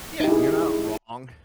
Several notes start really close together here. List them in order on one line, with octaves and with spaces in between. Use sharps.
D#4 G4 E4 G#4